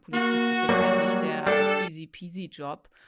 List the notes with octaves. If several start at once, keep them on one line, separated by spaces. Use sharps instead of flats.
A#3 F#4
F#3 G3 A#3 C#5
G3 D4 A4 D5